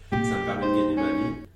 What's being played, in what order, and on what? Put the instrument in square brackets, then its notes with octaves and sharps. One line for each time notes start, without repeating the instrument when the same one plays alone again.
[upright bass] B1 A#3 [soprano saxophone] G4
[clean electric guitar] D#4 [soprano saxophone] C5
[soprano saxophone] C#4